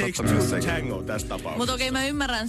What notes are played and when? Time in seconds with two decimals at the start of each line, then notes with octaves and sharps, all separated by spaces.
0.23 G2 B2 D#5 E5